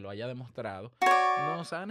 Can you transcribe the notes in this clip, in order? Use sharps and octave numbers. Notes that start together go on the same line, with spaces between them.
F#4 C#5 D5